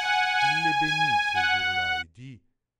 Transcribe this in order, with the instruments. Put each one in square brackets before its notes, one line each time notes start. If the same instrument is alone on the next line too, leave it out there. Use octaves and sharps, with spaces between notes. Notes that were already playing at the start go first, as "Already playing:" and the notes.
Already playing: [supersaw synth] F#5 G#5
G#5
G#5
F#5